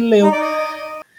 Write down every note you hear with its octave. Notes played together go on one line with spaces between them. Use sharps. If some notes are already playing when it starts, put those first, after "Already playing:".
D#4
D5
D#5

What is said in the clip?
leu.